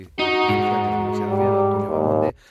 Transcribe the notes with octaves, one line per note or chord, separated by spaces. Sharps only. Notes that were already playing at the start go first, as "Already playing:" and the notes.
D#4 F#4
G#2
G3
D#2